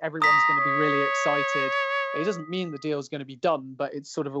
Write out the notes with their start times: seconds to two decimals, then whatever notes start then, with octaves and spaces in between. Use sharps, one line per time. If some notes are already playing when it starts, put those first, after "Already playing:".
0.22 A#5 D#6 B6
0.60 C#5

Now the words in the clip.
Everyone's going to be really excited. It doesn't mean the deal is going to be done but it's sort of a